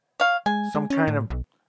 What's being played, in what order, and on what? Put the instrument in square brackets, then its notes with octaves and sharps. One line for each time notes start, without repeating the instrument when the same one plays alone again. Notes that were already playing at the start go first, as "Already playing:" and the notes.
[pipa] C#5 F5
[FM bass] G#3 [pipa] G#5
[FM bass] G#3
C#4
A2
B1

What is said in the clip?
some kind of